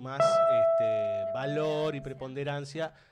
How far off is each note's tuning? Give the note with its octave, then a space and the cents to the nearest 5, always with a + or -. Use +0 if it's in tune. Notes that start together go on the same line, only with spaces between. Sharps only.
E5 +5